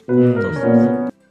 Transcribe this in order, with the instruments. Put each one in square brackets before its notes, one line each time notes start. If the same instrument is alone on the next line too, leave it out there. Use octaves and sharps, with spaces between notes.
[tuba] B2 [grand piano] B4
[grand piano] A#4
C#4
[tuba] A#2 [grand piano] B3
[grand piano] B3